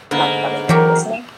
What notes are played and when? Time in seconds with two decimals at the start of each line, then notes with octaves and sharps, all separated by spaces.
0.11 G#2 D3 A#3 B3
0.69 E3 F#3 G4 A#4